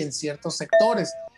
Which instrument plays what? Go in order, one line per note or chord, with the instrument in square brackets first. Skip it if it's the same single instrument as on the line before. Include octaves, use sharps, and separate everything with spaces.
[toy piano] E5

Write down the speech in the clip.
en ciertos sectores.